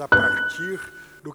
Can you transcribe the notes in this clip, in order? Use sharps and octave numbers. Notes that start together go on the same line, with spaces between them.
F#6